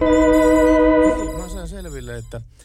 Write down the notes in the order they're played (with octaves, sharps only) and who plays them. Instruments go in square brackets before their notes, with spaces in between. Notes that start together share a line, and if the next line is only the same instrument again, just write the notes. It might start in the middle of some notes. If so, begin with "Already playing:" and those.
[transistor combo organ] D#4 B4